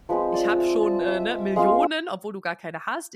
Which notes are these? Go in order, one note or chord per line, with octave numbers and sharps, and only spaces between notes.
F3 G#3 C4 B4
D5
E5
D5
E5
E5
G#3 C4 F4 F5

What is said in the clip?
ich habe schon äh, ne, Millionen, obwohl du gar keine hast.